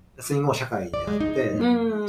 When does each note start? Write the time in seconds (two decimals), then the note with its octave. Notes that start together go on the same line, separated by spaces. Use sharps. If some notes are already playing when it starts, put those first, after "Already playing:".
0.94 D5
1.07 G#3
1.21 D#4